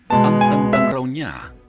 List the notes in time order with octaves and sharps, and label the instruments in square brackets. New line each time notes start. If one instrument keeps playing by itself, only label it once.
[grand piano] B2 G#3 B3 [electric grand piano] A5
[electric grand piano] G#5
E5